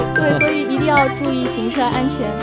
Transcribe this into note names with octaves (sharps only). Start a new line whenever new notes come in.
G6
D7
C#7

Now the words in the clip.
对，所以一定要注意行车安全。